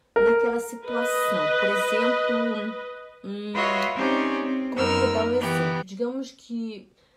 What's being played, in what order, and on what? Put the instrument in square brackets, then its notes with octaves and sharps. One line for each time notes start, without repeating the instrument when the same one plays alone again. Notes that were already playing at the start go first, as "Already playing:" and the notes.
[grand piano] A#4
[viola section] B4 D#5
[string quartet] F4 F#4 B4 C#5 D#5 E5
C4 C#4 D#4 G4 C5 D5
C4
F#2 B3 D#4 A#4 E6 F6
E3 B3 G4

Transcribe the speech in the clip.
naquela situação. Por exemplo, hum, como é que eu vou dar um exemplo? Digamos que,